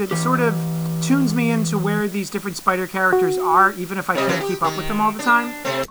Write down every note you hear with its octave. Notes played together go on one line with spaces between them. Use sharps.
E3 G4
F#4
C3 G3 D#5
E3 A#3 C#4
G4
D#3
D4
C3 A3 C4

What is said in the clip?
it sort of tunes me into where these different spider characters are, even if I can't keep up with them all the time.